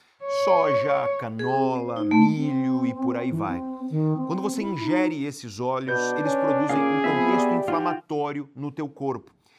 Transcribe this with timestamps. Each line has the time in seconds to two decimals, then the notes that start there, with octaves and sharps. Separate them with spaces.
0.24 C#5
1.39 G#4
1.52 C4
1.76 C5
1.96 D#4
2.11 A3
2.37 C4
3.31 E3
3.47 C4
3.90 D#3
4.17 C4
4.59 E4
4.83 D#4
5.88 B2 D4 B4 G6
6.24 C#4
6.69 A#2 C#4 G#4 F5 D6
7.04 F3 B3 C4 B4 E5
7.33 G4 D5
7.68 D#4 F4 F#4 G5